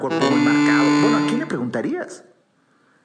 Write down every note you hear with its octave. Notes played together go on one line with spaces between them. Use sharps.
E3
C#3
D3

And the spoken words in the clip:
cuerpo muy marcado, bueno, ¿a quién le preguntarías?